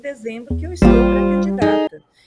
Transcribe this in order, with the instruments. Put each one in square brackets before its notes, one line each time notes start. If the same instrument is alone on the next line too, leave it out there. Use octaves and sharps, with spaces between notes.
[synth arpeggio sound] E2
[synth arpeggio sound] A1 A#3 [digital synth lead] G3 [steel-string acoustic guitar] F4 C5
[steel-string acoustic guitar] D#4 G#4